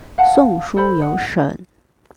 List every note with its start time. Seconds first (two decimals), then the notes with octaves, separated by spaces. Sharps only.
0.18 F5 F#5 A5
0.76 A4 C5 B5
1.01 D#4 F#5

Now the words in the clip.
宋书有沈，